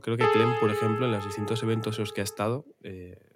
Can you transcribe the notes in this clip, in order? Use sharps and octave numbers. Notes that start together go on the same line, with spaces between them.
G#4 A4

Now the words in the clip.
Creo que Clem, por ejemplo, en los distintos eventos en los que ha estado, eh,